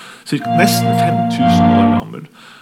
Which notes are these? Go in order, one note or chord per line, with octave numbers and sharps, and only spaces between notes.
A#2 F3 A#3 F5
G2 F3 A#3 D4 F5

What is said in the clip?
Cirka, nesten 5000 år gammel.